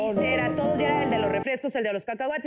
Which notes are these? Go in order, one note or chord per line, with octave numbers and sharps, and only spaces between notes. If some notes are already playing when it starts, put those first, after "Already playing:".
F2 D#4
D#4
C3 D#3
D#4
F2 F4
A4
C3 D#3
G4
F2 A4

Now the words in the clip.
Peter, a todos, ya era el de los refrescos, el de los cacahuates.